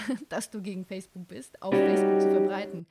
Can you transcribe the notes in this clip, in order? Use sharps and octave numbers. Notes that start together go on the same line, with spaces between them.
G3 C#4 D#4 F#4 G4